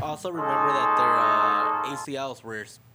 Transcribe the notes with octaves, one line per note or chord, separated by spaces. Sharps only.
G#3 A#3 C#4 D#4 F4 A4